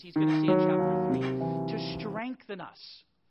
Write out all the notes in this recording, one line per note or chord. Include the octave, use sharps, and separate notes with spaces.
D#3
F#3
D#2
C3
E3